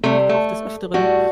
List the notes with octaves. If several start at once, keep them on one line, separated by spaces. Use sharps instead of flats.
C3 G3 A3
A3
A2 G3 F#4